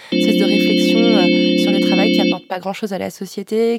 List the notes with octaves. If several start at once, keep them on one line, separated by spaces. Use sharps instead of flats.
F#3 A3 C4 D4 F4 C5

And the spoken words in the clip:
cette espèce de réflexion euh, sur le travail qui apporte pas grand-chose à la société,